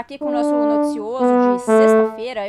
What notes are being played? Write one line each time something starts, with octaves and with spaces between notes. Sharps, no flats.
D4
B3
A3